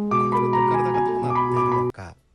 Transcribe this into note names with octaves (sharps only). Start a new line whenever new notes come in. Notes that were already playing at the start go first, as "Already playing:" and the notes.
Already playing: G#3
B2 D6
B5
B2
A#5
B2
G#5
B2 G#5
B2
D6
B5
B2
D6
B5